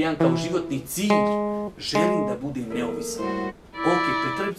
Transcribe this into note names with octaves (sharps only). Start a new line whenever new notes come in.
E3
G#3
G#3
E2 A#3 A4 A#4
A2 G3 F#4 C5
E4 D5